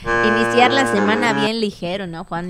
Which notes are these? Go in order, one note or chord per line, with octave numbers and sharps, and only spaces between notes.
A#2
G#2
A#2
G#2
G2
G#2
C#3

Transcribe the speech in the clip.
Iniciar la semana bien ligero, ¿no, Juan?